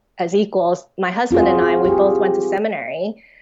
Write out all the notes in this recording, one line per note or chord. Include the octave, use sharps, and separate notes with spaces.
C4 F4 F#4 G#4
G4 G#4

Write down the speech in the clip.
as equals. My husband and I, we both went to seminary,